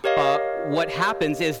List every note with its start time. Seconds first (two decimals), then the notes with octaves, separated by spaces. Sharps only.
0.04 G4 A#4 C#5 D#5 F5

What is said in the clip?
uh, what happens is